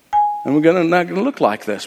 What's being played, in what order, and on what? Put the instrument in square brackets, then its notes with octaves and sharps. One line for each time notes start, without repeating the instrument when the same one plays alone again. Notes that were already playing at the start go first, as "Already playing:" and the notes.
[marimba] G#5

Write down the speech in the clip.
And we're gonna, not going to look like this.